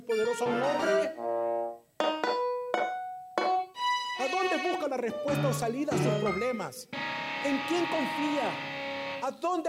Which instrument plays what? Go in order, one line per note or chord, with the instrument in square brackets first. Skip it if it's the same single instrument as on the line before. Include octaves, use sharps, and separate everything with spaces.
[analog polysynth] F6 A6 D7
A#4
C#3 G3 F4 A4
B3 C4 D#4 A#5
F2 G3 G4 F6 F#6
[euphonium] A#2
[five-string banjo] D#4
B4
F#5
F#4
[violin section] B5
F#4
[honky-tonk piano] D5
F1 D3
C#6
F2 D3 F#3
G#3 D#5
D#6 C7
[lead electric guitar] C#4 D#4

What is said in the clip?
poderoso a un hombre? ¿A dónde busca la respuesta o salida a sus problemas? ¿En quién confía? ¿A dónde